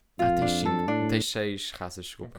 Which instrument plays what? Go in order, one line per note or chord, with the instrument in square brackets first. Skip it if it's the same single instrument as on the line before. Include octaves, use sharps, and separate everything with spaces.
[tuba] F2 [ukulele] F4
[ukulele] D4
A4
[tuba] A2 [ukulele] D4